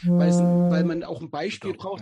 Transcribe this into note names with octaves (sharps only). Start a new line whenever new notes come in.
F3